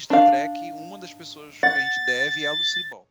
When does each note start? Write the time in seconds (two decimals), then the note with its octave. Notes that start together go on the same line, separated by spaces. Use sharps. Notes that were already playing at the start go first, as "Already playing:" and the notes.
0.10 D4 F5
1.63 F#5 A6